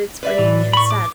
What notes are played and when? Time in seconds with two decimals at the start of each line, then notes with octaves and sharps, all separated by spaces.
0.23 B4 D5 E5
0.38 A2 E3
0.73 B5 C#6
0.91 D6